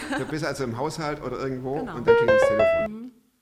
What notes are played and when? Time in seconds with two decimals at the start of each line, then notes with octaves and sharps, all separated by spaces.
2.08 A#4
2.28 C5
2.42 C#5
2.59 E5